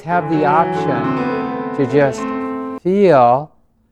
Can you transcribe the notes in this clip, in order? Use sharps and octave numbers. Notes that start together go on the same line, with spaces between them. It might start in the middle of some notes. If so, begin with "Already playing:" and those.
D3
E3
F#3
E3
E3
D3
C3
C4
B3
A3
B3
A3
A3
C4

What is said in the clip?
have the option to just feel